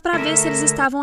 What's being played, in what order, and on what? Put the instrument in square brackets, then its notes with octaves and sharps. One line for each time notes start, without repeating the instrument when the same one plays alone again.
[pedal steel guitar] D3 A3 E4 A#4 E5